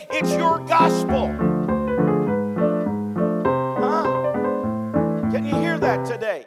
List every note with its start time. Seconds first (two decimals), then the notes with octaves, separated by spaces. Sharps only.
0.10 C5
0.21 F3 G#3 C4
0.31 D5
0.51 C3
0.79 F3 G#3 C4
1.09 D2
1.39 D3 F3 A3
1.68 D2 C5
1.87 B4
1.97 D3 F3 A3
2.08 G#4
2.27 G#2 B4
2.56 F3 A3 D4
2.86 G#2
3.16 F3 A3 D4
3.45 C3 C5
3.75 G#3 B3 D4
4.04 C3 C5
4.15 C5
4.24 D5
4.34 G#3 B3 D4
4.44 C5
4.63 A2
4.94 E3 A3 D4
5.23 A2
5.52 E3 A3 D4
5.82 C3 B4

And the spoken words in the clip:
It's your gospel. Huh? Can you hear that today?